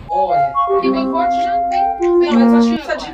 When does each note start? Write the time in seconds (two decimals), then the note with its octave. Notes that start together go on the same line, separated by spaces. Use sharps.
0.09 G#5
0.28 F5
0.55 C#6
0.69 G4
0.83 C4
1.17 F5
1.72 G5
2.00 F4
2.30 A#3